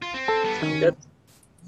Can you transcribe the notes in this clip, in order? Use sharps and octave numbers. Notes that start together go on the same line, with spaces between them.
F4
C4
A4 A5
G3 B3
D#3 C#4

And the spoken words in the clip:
Sounds good.